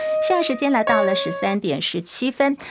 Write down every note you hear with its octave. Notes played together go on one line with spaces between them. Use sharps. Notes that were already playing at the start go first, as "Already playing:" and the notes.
Already playing: D#5
C#5